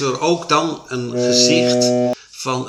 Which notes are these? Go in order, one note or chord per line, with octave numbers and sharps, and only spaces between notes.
B2